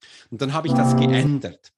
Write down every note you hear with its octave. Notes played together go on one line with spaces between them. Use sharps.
C3 E3 A#3 C4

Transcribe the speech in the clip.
Und dann habe ich das geändert.